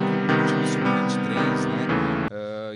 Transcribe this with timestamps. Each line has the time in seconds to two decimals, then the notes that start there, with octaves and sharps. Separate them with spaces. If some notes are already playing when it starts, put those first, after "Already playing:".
Already playing: C3 D#3 G3 B3
0.29 C3 D#3 G3 B3
0.81 C3 D#3 G3 B3
1.36 C3 D#3 G3 B3
1.89 D#2 C#3 E3 A3